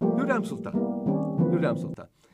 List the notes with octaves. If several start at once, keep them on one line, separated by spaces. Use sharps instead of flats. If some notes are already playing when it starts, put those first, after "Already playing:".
F3 G3 A3 A#3 G4
G3 A#3 B3 E4
D#3 G3 C4 C#4
D3 E3 F3 A#3 C4 B4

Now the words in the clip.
Hürrem Sultan. Hürrem Sultan.